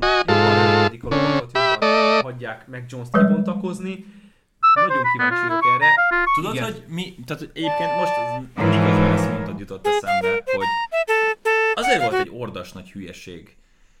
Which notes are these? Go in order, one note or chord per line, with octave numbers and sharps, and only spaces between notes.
F#4 D#5 G#5
G#2 F4 A4
D3 C#4
G4 E5 B5
A3 D5 D#5
F3 G3 G#3 B4
E6
D5
C5
B5
B3
F4
E4
C#6
A#5
F5
F4
C#6
D5 A5
G#2 E3 F3 A#4 C#5
G#4
F5
A#4
C5
A#5
E5
A4
A4
F#5
F5
F#4